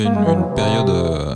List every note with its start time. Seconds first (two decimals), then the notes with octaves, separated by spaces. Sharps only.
0.05 A#3
0.15 G#3
0.25 E3
0.35 F#3
0.46 C3